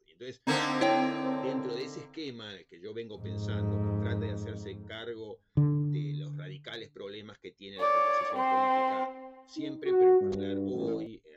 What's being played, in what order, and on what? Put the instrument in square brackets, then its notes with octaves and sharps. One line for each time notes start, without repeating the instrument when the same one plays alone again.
[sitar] D3 A#3 D#4 [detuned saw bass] C4
[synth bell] E4 C#5 G5
[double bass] F2 G#2
[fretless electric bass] D3
[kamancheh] C#5 D5
C4 C5
[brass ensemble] D#4
F#4
G2
A1